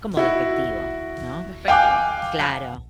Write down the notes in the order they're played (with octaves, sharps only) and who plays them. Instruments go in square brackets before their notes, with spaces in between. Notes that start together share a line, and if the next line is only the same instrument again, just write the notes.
[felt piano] E4 F#4
F5 G5 G#5 D6 F#6